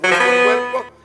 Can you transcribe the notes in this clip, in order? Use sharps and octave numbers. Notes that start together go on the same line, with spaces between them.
F#3
F3
B3